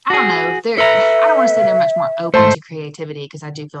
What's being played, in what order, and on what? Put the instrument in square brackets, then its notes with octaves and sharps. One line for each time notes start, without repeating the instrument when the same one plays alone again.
[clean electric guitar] F#4 G#4
[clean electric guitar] A4 B4 A#5 [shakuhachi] E5
[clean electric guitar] G#2 A3 [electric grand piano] C5 A5 C6